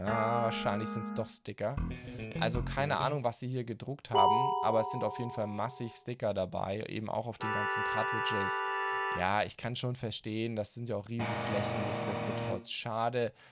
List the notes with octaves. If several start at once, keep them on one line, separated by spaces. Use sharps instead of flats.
G#3 A#3 G#4 D6
E1
B2
B2
A2
E3
F1
G2
C#3
G4 G#4 F#5 A#5 B5 F#7
G4 A4 B4 A5 F6 F#6
A#2 G#3